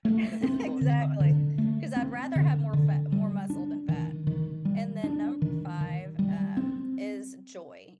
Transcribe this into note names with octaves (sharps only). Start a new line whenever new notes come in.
A3
C4
D3
D3
A3
C4
D3
D3
G3
D4
D#3
D#3
G3
D4
D#3
D#3
G3
C4